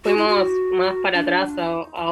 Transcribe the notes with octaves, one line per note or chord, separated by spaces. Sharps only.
F#4
E4
F#4
D4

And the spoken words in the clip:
fuimos más para atrás a,